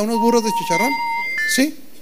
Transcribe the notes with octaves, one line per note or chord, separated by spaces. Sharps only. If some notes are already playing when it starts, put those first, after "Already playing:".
A#5
C7
A6